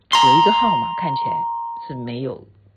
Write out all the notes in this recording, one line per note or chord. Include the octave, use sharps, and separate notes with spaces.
A#5 C6